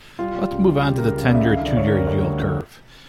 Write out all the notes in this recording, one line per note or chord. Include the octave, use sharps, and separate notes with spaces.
G3 F4
G3
C#2
G3
C#3 G4
C#2 A#4
C#2
D5
C#2
E5
D3 F5
E5
D3
D5
D2 C#5
A#4
G3
A#4
D2 C#5
D2
D3